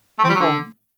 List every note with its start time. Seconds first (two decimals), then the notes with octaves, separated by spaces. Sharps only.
0.18 A3
0.24 C4
0.29 G3
0.35 F#3
0.40 D3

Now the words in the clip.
people